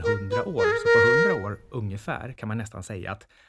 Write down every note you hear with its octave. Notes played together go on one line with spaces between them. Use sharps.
A#4
B4
A#4
G#4
A#4
A#4